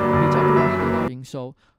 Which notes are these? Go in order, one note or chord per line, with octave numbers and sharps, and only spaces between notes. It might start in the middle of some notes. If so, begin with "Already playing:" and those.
Already playing: G1 G2 F#3 A#3 D5
G1
G2 F#3 A#3
F#2 E5
E3 A#3